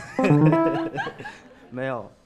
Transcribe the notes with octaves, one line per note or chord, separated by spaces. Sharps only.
C4
D3
D#3
E4